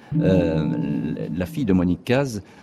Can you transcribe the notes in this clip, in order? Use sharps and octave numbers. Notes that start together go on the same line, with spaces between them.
D#3 E3 D4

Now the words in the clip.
la fille de Monique Caz.